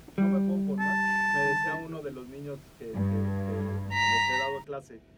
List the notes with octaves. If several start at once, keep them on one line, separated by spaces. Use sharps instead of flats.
G3
A5
G2
A#5 B6